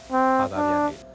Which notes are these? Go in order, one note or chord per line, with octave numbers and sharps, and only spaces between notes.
C4
D4